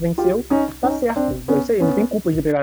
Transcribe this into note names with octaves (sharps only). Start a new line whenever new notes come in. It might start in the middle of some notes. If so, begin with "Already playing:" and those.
F4 G4
C#4 D#4
C#4 D#4
C4 D4
B3 C#4
B3 C#4